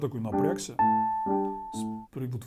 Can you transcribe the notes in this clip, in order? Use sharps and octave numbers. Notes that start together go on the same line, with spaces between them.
G3 D4 G4
A2 A5
G3 D4 G4
A2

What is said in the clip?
такой напрягся. Вот